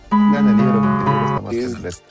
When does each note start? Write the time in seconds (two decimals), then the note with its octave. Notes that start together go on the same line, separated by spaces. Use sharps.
0.11 G#3 B5
0.35 G#3
0.59 C#3
0.83 F#2
1.06 C#3 B5